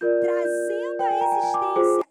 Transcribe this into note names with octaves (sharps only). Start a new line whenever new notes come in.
F4 A#4 D5 G6
G6
G5
G#5
A#5
G#5
G#5
D6
F4 G#4 C5 D6